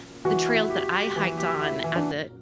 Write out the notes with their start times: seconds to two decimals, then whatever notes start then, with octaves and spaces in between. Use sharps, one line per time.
0.25 E3 F#4
0.48 E4
0.70 G4
0.92 G4
1.16 E3
1.37 G4
1.61 E4
1.84 E3
1.96 D4